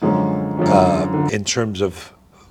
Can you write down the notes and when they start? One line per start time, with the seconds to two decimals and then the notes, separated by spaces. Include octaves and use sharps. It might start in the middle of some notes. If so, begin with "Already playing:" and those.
0.02 F#2 D3 F3 G#3 C#4
0.57 F#2 D3 F3 G#3 C#4
1.14 D3